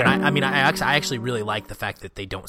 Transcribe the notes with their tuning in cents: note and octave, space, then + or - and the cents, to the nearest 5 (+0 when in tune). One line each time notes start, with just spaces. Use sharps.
F#3 +40 A#3 -20 D4 +10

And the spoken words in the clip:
And I, I mean, I actually, I actually really like the fact that they don't